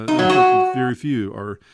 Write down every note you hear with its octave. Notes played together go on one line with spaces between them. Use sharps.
D#4
F#3
F#4